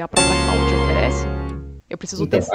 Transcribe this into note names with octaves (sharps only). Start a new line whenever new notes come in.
C#2 F3 A#3 C#4 F#4 A5 C6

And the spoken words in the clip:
a própria cloud oferece. Eu preciso então, ter.